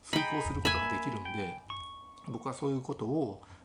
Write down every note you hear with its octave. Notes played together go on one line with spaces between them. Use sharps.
D#4 G#4 G5 B5
A#3 E5 G#5 B5
G5
C#6